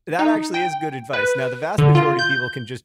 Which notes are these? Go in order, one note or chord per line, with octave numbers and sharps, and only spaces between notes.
D#4
G5
B4
D3
F4
G6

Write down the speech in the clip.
that actually is good advice. Now, the vast majority of people can just